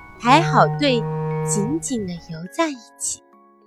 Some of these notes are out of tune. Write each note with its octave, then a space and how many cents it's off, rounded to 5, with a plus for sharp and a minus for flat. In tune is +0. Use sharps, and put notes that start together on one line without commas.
D#3 -35
D#3 +10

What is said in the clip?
排好队，紧紧地游在一起。